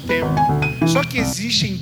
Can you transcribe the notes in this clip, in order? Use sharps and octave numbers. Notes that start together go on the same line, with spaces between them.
B4
G#1
G#5
D2
D#7
E3
D7
C2